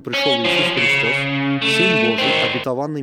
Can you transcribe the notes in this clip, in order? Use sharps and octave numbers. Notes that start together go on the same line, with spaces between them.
C#4
F3 C#4
C#3
A3
D#3 C4